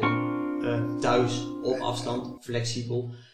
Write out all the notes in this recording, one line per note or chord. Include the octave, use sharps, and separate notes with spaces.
C4 D4 F4 A#4 C#6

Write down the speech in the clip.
om eh, thuis, op afstand, flexibel.